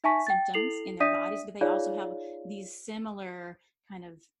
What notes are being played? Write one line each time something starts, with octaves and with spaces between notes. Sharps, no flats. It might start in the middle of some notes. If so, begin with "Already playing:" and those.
D#4 E5 G#5 A5 C#6 B6
G5 A6
E4 A4 C7 F7 F#7
D4 D5 E5 D#6 B6 D#7
D#4 F4 G#4 C#5 D5 F5